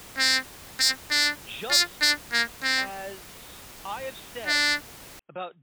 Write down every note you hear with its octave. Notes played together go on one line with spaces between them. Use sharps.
C4
C4
D4
F4
D4
A#3
C4
D4